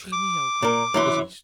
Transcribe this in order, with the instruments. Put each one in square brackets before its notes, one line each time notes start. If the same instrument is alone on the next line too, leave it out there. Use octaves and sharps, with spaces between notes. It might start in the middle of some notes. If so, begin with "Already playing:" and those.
[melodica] D6
[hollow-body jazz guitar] A#2 A#4
F#2 E3 C6